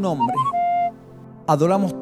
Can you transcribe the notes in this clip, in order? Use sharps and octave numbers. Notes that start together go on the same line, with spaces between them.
A#5
F#5
C6
C#6
F5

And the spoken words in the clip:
nombre, adoramos